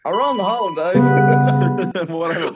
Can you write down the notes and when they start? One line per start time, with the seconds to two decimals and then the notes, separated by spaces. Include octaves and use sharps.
0.13 B5
0.95 C#3 G3 B3 B4